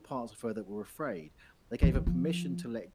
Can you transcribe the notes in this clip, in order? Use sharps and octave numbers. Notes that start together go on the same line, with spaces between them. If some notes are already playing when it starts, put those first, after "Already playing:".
E3
D#3
F3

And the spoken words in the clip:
parts of her that were afraid. They gave her permission to let